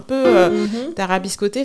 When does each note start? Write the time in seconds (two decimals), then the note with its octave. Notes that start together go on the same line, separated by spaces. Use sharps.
0.24 G#3 F4